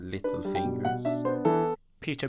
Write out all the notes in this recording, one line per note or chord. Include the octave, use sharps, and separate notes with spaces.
D4 B4
G3
G5
B2
B2 F#5
D4 E5
B3 C5
E3 A4